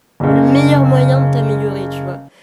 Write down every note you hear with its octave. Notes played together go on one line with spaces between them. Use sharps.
F#1 C#3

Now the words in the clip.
le meilleur moyen de t'améliorer, tu vois.